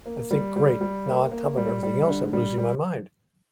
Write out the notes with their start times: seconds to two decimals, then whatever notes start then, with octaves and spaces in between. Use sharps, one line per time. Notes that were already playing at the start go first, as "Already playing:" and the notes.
0.06 A#3
0.31 G3
0.56 G3
0.81 G3
1.06 A#3
1.31 A#3
1.57 G3
1.83 G3
2.08 D3
2.33 G3
2.58 G3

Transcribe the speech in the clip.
I think, great, now on top of everything else, I'm losing my mind.